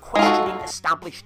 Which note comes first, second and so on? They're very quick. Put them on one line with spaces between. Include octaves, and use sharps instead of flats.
G#3 F4 A4 F#4